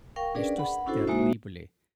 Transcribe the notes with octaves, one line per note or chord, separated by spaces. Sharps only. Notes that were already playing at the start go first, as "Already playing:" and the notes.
A#4 F5 G5 C#6
C#4 D4 G#4 A#4 B4 D5
F#5 B5
C#4 D4 E4 F#4 A4 C5
G#3 A#3 D#4 F#4 C5 E5